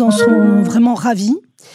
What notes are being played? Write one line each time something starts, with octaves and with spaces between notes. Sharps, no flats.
G#3
A#4
D#4
A#3